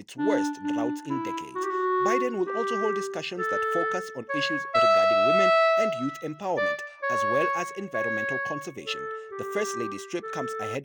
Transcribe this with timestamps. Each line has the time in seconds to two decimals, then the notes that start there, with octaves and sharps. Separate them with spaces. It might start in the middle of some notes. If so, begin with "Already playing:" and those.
0.18 D4
0.64 D4
1.09 E4
1.55 F#4
1.63 G4
1.70 F#4
2.46 G4
3.38 A4
4.29 C#5
4.75 E5
6.57 D5
7.03 C#5
7.94 C#5
8.86 A4
9.31 G4
10.22 A4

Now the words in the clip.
its worst droughts in decades. Biden will also hold discussions that focus on issues regarding women and youth empowerment, as well as environmental conservation. The First Lady's trip comes ahead